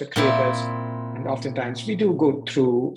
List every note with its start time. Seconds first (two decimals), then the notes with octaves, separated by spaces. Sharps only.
0.16 A#2 C4 E4